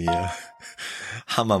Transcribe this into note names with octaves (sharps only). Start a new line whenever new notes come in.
F5 A#5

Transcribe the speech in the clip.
hier. Hammer,